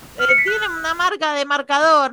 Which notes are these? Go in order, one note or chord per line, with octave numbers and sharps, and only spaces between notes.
F6
C#7
B6
F#6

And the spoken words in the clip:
eh, tiene una marca de marcador.